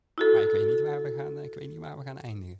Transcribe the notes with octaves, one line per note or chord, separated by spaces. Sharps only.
E4 F#4 A4